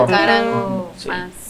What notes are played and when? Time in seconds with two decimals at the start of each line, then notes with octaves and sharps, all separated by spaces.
0.08 F#3
0.18 E4
0.28 A#3